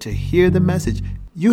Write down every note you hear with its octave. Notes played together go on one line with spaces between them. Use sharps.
F#1
F#2 D#3
F#1